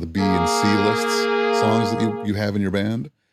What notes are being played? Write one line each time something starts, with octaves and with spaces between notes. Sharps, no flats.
A#3 G#4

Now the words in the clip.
the B and C lists songs that you you have in your band